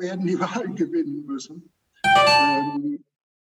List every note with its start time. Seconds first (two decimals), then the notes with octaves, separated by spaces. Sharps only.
2.04 G5
2.16 D5
2.27 A5